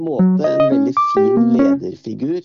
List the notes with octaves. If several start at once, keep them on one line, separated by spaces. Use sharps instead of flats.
F#3
D#5
D#5
C#4
D6
G4
A#3
C#4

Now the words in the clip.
måte en veldig fin lederfigur.